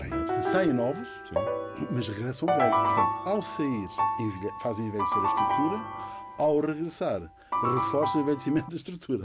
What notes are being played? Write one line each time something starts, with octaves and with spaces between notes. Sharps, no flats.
E4
F#4
E4 G4
C#5
B4 D5
D5 F#5
E5 G5
B5 D6
B5 D6
A5 C#6
A5 C#6
B5 D6
B5 D6
A5 C#6
G5 B5
G5 B5
B5 D6
C#6 E6
B5 D6
G5 B5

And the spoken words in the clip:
Bem, é? Saem novos, Sim. mas regressam velhos. Portanto, ao sair, fazem envelhecer a estrutura, ao regressar, reforçam o envelhecimento da estrutura.